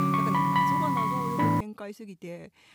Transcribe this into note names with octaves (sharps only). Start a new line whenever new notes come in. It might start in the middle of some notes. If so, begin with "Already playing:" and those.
Already playing: D3 F#3 C#4 D6
C#6
B5
B5
C#6
A2 E3 B3 D4 B5